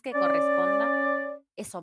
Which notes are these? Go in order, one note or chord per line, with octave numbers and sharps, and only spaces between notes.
C#4 D5